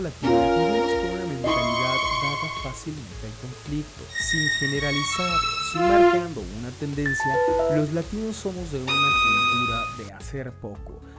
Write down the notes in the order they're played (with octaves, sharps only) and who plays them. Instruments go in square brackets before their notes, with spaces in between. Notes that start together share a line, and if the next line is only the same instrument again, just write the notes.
[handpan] C#4 F4 [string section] A#4
[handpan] E4 D#5 [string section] C6 C#6
[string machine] A#6
C#6
E6
F4
[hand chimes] A6
A5
B4
E4
E5
[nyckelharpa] D#6